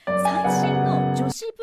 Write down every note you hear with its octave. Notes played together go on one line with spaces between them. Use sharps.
F#2 D5
G#5
C#3 F#3 B3 F#5
F#5
F#2